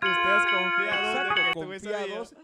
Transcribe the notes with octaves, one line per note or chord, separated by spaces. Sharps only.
F4 G#6 C#7 F#7
G#6 C#7 F#7
F#4 G#6 C#7 F#7
G#4
F#4 G#6 C#7 F#7